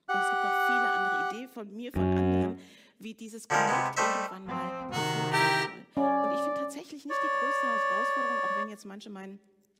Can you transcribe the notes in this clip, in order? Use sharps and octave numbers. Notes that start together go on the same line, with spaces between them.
G4 F#5 F#6
F#2
D3 F3 G3 G#3 A#4
C3 G#3 B3
G3 A3 C5 D#5 E5
F3 C4
C3 D#3 F#4
E4 G4 G5 A#5
C#4 D5
C#5 D5